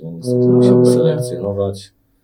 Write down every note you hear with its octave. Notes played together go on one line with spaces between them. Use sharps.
B2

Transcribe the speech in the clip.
No, niestety No, musimy pewnie. selekcjonować